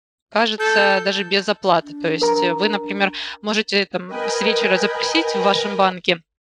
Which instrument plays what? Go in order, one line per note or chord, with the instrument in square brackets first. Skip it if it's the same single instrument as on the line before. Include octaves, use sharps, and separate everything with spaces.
[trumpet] A4 [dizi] G6
[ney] D4
[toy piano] A#4 A#5
[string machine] A#4 B4 D#5 G5 G#5 B5